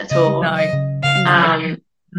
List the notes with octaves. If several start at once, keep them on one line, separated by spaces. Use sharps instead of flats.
C#3 D#5
F#3
D#5
C#3
C#3 F5
F#3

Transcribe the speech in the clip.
at all. No, no. Um,